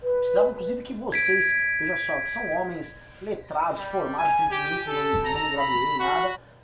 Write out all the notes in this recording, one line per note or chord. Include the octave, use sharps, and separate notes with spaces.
B4
G#6 B6 D7
G3
G#5
G4
A4
A#5
B5
F#4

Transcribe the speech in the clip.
Precisava, inclusive, que vocês, veja só, que são homens letrados, formados, diferentemente, não, eu não me graduei em nada.